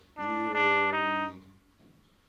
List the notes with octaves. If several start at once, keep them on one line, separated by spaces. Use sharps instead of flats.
D4
D4
D#4